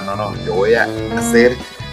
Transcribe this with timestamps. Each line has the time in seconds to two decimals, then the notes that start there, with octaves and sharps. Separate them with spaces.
0.24 F#1
0.80 A2
1.10 A#3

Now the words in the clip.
No, no, yo voy a hacer